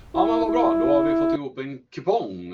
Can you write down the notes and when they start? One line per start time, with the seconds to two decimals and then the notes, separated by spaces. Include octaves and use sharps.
0.15 E4
0.46 E4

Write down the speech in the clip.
Ja men vad bra, då har vi fått ihop en kupong.